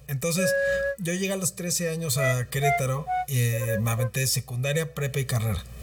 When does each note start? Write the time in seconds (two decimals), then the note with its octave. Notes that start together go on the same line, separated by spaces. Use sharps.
0.37 C#5
2.17 E5
2.62 F5
3.07 F#5
3.52 C#5
3.60 C5
3.67 C#5
3.98 C5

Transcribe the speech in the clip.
Entonces, yo llegué a los 13 años a Querétaro, eh, me aventé secundaria, prepa y carrera.